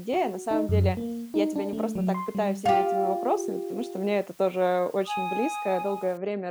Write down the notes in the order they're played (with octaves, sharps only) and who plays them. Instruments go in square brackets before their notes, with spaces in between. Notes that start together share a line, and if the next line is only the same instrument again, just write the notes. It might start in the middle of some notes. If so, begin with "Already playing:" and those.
[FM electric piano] F#4
D#4
F#2
A#3
D#4
D4
A3
F#3
C6
G3
[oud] F4 G4
[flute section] G#5 D#6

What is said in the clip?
идея. На самом деле, я тебя не просто так пытаю всеми этими вопросами, потому что мне это тоже очень близко. Я долгое время